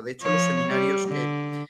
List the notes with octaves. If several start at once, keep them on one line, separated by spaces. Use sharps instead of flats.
F3 C#5
G3
D3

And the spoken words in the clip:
De hecho, los seminarios que